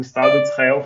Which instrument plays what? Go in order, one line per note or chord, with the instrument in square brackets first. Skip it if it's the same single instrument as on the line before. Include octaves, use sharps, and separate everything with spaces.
[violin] D5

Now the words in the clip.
Estado de Israel